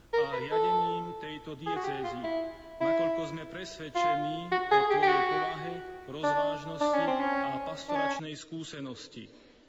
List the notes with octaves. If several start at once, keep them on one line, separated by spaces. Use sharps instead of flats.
A#4
B4
A4
G#4
F#4
G4
F4
E4
E4
F4
F#4
G#4
G4
G4
F#4
D4
D4
C#4
C4
C#4
D4
C#4